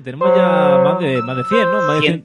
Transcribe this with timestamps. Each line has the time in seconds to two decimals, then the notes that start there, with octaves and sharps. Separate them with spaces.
0.21 F#3 C5
1.15 E6
1.52 C5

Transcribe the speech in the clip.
Tenemos ya más de más de 100, ¿no? Más de 100.